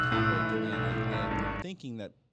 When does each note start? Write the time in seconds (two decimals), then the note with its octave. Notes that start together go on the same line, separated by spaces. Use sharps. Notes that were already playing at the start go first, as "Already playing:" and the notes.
Already playing: B1 E6 F#6
0.12 A2
0.32 E3
0.52 A3
0.72 B1
0.91 A2
1.11 G#1
1.31 G2